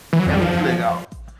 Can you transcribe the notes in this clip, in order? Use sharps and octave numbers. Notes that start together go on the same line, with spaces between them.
E3
F#3
F2
G3
F3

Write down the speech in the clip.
É muito legal.